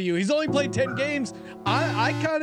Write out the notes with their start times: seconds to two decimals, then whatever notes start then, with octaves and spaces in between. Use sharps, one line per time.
0.48 A2 F3 F#3
1.67 A#2 D4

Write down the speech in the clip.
you? He's only played 10 games. I I kind